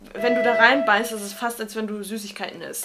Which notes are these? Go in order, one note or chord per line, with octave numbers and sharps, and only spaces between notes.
E5